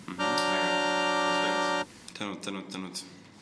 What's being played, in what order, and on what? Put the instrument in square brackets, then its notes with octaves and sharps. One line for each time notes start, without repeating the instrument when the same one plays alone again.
[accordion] F#3 D4 A#5 D6 F6 G6